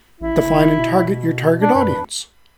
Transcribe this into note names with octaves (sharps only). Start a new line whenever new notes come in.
A1 E4
F#1
B2
D4
F#2 B4